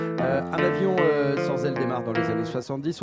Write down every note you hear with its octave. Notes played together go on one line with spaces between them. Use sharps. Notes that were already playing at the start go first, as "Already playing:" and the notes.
Already playing: E3 A3
F2
D3 A3
D3
F3
A#2
E3 A#3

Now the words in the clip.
Euh, un avion euh, sans aile démarre dans les années 70.